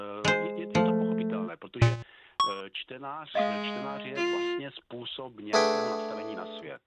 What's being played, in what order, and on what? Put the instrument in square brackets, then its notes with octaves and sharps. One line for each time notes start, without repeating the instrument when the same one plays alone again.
[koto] G#3 C5
[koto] F3 [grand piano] A3
[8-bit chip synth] A#2
C#6
[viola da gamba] G#3 [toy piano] D#5 F5 D#6
[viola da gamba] F4
[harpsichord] A3 D4 G#4 B4 F#5 G5